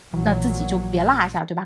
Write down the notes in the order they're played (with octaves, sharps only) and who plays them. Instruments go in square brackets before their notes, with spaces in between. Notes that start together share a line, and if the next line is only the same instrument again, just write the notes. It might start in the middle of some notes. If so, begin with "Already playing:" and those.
[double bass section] A#1 A#2 F#3 [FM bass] E3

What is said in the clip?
那自己就别落下，对吧？